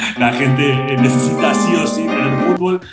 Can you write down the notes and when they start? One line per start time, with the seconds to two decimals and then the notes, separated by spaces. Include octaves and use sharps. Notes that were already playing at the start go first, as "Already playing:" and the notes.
0.16 B2
0.38 C3
0.97 G3 A#3 B3 D#4
1.37 G#3 G#4 D5 C6
2.07 G3 D4 D#4 F4 C5 D#5
2.38 A3 C4 D4